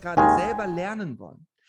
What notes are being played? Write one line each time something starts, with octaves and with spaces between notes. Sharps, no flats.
D#2 D#3 G#3 G#5